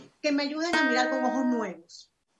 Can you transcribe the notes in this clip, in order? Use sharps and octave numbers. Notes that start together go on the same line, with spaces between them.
D#4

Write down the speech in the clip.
que me ayuden a mirar con ojos nuevos,